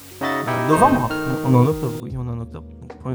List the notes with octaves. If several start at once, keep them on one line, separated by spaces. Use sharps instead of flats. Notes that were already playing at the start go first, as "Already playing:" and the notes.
C#3 D#4 F#4 D#5 E5 A6
D#4 E4 G4
G1 B2 A3 D#4 C5
D#3 F6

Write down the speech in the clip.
novembre, parce qu'on est- on est en octobre, oui, on est en octobre, donc 1er